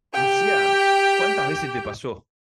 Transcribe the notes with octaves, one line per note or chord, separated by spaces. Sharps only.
G4 G5